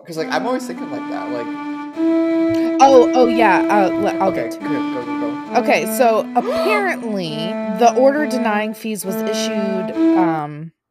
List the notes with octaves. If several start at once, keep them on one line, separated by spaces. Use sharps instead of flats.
C4
B3
D4
E4
E4
D4
D4
A3
A3
B3
A3
A3
A3
E4